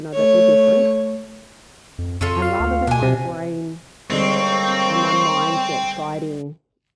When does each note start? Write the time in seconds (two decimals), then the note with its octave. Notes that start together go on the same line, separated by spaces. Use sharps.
0.13 A3 C#5
1.98 F2
2.21 F2 F4 A4 C#5
2.42 F5
2.60 D2
2.87 B2 D4 G#5
3.02 C3
4.10 G#2 D3 G3 A#3 C4 C#5 C#6